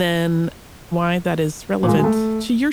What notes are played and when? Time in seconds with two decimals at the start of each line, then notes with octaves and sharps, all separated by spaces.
1.83 A#2
1.88 G#3
1.93 F#3
1.99 G#3
2.04 A3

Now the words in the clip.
then why that is relevant to your